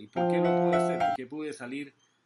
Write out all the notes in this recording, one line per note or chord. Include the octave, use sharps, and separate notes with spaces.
F3 F5 G5
E5 F#5
E5 F#5
F5 G5